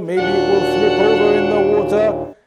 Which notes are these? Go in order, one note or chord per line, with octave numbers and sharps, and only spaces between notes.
D#2 A#2 D4 F#4 F#5